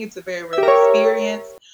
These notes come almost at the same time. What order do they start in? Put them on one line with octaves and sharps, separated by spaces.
E5 G4 A#4 C#5